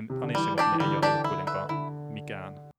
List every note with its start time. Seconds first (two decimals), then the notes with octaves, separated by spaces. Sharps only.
0.10 C3
0.23 D3
0.35 E3 G3
0.58 D4 G4 D5
0.72 E3
0.80 D3 G3
1.03 D4 G4 D5
1.24 E4
1.47 B4 E5
1.69 D3 E4